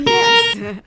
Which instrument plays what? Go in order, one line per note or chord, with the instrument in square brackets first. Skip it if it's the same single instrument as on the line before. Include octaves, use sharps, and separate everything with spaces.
[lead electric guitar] A#4